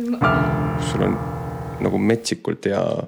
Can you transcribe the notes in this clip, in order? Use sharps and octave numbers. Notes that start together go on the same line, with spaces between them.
E1 C#2 D3 E5 D6 F6